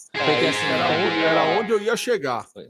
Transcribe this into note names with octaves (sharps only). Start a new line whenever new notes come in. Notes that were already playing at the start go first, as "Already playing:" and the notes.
G#4 C5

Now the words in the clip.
Porque aí, assim. Era, onde, era onde eu ia chegar.